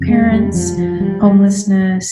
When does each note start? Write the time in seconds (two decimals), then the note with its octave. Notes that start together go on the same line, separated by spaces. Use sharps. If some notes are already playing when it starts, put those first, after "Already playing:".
Already playing: F2 C#3
0.08 G#3
0.31 G3
0.54 F3
0.77 F3
1.00 G3
1.23 G#3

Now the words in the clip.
parents, homelessness,